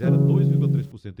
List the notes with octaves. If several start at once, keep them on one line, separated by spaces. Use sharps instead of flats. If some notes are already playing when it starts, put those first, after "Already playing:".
C#3 E3 F#3